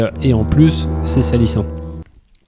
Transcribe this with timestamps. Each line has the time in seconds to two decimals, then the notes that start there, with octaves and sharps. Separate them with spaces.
0.10 D#2 E3